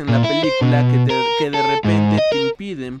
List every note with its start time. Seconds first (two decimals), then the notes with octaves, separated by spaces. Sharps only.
0.08 A#2
0.24 E4
0.44 C5
0.61 B2
1.10 A#4
1.54 A4
1.85 G#2
2.18 D#5
2.32 A#4